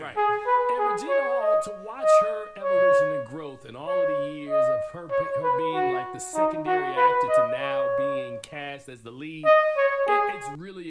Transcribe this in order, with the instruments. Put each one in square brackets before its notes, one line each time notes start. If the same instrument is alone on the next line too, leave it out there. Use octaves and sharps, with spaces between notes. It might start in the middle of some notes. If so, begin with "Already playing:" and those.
[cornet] G#4
B4
G#4
C#5
D#5
D#5
C#5
C#5
D#5
C#5
B4
F#4
D#4
F#4
B4
D#5
C#5
D#5
C#5
G#4